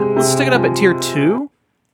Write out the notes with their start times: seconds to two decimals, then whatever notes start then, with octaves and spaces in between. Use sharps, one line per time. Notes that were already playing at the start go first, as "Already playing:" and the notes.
Already playing: C3 G#3
0.17 C3
0.54 F3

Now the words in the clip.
let's stick it up at tier two.